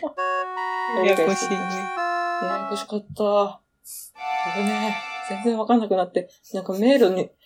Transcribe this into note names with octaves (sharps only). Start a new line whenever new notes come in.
F#4 C#5
A#5 B5
G5
F4 E6
C#4 E5
F5 F#5 A5 D6 E6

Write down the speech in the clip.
ややこしいね。ややこしかった。危ねえ。全然わかんなくなって、なんか迷路に